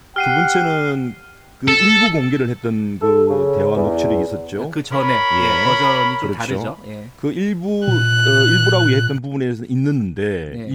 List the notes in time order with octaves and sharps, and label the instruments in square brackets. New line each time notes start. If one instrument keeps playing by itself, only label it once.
[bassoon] G4 [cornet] F#5 [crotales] F6 C7 D#7
[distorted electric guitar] A4
[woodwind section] A4
C#3
E2
[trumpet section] A#4 C#5 B5
[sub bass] A#2 [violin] F#6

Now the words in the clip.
두 번째는 그 일부 공개를 했던 그 대화 녹취록이 있었죠. 그 전에 예. 예, 버전이 좀 그렇죠. 다르죠. 예. 그 일부 어 일부라고 했던 부분에서 있는데 예.